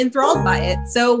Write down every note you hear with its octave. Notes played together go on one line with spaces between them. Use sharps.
G4 G#4 A#4 D5 D#5
C#2 A#4 G#5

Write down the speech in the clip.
enthralled by it. So,